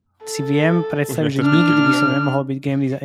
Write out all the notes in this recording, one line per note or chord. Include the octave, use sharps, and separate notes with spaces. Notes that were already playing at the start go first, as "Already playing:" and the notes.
A4
D4 F6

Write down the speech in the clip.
si viem predstaviť, že nikdy by som nemohol byť game designer.